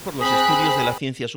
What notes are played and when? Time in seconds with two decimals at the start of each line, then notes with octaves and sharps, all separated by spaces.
0.20 C4 G#4 B5 F#6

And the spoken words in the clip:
por los estudios de las ciencias